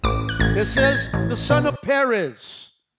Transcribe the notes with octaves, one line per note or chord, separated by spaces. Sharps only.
A1 D6
F#6
A1 G#6
A1 G#6
A6
G#6
A1
B2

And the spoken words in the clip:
It says the son of Perez